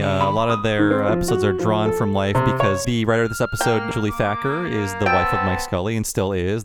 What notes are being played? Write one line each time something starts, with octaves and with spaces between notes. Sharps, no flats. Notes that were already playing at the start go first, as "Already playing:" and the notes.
B5
D#6
D#3
C4
F3
F#4
F3
A4
C3
C#5
F6
A#3 G5
A#3 D6
B3 C4 G5 A5 E6